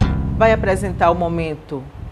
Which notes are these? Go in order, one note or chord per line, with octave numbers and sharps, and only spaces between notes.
D#1 C2 F#2 A#2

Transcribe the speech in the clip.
Vai apresentar o momento